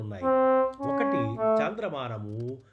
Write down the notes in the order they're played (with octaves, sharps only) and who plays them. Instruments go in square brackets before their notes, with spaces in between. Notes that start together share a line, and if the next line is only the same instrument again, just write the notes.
[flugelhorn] C4
C#4
A3